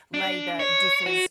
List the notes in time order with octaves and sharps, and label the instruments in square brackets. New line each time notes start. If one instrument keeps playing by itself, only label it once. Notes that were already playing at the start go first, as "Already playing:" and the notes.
[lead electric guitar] D4
C#5
F#4